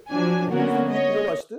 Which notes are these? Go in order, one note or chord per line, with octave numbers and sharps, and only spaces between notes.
F3 F#3 D4 G#5
D3 A#3 B3 C#4 F#4 A#4
C#5 D#5